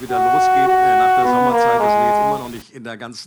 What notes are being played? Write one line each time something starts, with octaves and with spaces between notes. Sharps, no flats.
F#4
F#4
B3
A#3
G#3